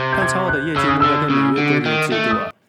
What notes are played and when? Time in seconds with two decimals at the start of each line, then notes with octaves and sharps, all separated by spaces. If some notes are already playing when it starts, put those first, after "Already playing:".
Already playing: C3
0.13 G6
0.22 G#6
0.48 F#6
0.76 C#3 E6
0.88 D#6
1.00 D3 E6
1.30 C#3
1.58 D3
1.85 D#3
2.12 A3
2.31 D#6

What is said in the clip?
但超额的业绩目标跟每月归零的制度啊，